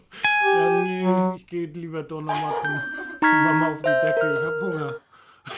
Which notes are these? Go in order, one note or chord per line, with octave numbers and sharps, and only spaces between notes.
G#5
G4
F#3
G#5
G6
D#4 A#5 C#6 F6 G#6 B6
C5 E5 G6
A#4 F6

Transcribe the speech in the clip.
Und er, nee, ich gehe lieber doch nochmal zum, zu Mama auf die Decke, ich habe Hunger.